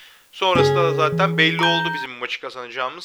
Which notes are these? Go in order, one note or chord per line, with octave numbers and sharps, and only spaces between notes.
C#3 C#4 G#4
E3
A#5 G6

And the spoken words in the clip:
Sonrasında da zaten belli oldu bizim maçı kazanacağımız.